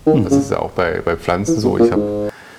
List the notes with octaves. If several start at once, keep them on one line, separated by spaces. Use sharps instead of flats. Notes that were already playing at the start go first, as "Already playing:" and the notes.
D#3
C#3
E3
B2
A#2
G#2